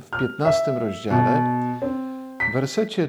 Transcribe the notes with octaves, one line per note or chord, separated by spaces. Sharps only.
F6
E5
B2
C4
B6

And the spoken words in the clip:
w piętnastym rozdziale, w wersecie